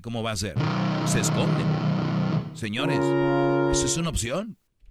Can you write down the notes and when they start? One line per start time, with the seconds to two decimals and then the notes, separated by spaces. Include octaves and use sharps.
0.56 B1 D#3
2.79 C#3 F4 A#4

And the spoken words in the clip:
¿Cómo va a ser? Se esconden. Señores, eso es una opción.